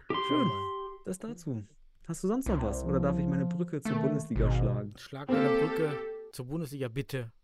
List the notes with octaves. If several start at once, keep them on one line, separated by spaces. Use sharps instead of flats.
G4 C6
C2
F3
D#3 A3
G#1 B2
A#3 C4 G4 A4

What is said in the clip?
schön. Das dazu. Hast du sonst noch was? Oder darf ich meine Brücke zur Bundesliga schlagen? Schlag deine Brücke zur Bundesliga bitte.